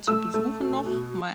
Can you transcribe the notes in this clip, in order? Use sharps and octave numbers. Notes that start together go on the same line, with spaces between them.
A3 E6
A3
B2
B2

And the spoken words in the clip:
zu besuchen noch, mal